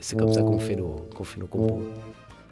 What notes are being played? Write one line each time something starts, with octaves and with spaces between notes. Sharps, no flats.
A2
A2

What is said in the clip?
C'est comme ça qu'on fait nos, qu'on fait nos compos.